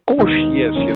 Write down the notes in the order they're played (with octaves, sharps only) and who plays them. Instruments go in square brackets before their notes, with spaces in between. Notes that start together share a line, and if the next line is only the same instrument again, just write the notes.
[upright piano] D#2 D#3 G#3 B3 [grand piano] D#4
[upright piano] D3 F3 A#3 [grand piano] C#4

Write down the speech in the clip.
consciência